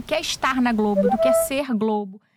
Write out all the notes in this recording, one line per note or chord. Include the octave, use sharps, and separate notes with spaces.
D5
B4
G5
E5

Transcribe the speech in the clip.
que é estar na Globo, do que é ser Globo,